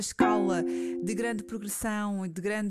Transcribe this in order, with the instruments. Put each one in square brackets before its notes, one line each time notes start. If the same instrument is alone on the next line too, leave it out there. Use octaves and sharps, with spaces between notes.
[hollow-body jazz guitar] C4 F4 F#5 G#5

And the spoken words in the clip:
escala de grande progressão e de grande,